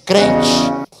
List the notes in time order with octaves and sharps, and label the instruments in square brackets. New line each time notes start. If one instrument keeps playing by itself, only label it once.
[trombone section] E2 C#3 [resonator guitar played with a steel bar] G3 F#4 D#5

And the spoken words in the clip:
crente.